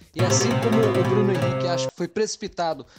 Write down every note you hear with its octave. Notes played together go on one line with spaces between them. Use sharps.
B2
C3
B2
C3
B2
C3
B2
C3
B2
C#3
C3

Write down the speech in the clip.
e assim como o Bruno Henrique acho que foi precipitado